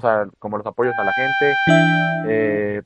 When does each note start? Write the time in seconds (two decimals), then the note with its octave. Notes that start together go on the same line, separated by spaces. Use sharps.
0.85 G5
1.67 E3 D4 E5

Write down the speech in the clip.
sea, como los apoyos a la gente, eh,